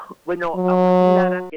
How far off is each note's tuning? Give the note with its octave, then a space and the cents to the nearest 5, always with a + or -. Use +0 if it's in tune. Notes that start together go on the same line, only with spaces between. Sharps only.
F#3 -25